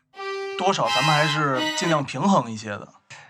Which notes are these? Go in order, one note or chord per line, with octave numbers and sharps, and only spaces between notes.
G4
G#5 A#5 C6 E6 G6 B6
D#4 F#6 B6